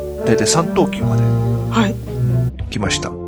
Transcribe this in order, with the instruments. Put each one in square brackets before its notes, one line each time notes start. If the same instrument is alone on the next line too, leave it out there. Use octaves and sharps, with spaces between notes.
[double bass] A3
G3
A#2
B2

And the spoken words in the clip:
だいたい3等級まで、はい。うん、来ました。